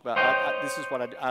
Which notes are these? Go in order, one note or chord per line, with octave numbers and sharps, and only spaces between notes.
C5 C#5 D#5 G5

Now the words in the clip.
about. I, I, this is what I.